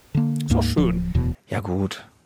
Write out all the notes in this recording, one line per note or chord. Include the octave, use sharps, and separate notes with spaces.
D3 A#3
D2 G#2 A#3
D1 F3
D1 E2 B2